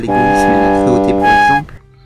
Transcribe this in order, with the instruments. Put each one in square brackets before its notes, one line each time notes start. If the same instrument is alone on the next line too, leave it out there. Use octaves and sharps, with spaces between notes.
[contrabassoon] G2 [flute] G#5
[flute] G#5